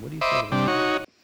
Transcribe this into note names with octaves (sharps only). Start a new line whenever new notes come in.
C5 D#5 E5 B5 D6
C3 G3 D4
D#4 F#4 C#5